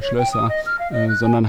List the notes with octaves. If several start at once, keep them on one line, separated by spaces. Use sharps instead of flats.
C#5
G5
D#6
D#5
F6
F5
D#5
F#6
G#5